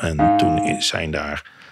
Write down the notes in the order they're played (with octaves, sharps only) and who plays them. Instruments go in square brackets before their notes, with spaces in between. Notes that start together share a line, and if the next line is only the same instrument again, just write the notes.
[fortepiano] G#2 D#4 [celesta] F5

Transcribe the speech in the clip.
En toen zijn daar